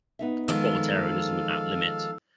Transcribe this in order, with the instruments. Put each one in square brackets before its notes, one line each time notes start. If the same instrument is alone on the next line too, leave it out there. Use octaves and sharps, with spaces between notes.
[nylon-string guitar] B3 D#4 E5
[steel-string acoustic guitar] D#3 F3 G#3 [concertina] A4 F5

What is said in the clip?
equalitarianism without limit.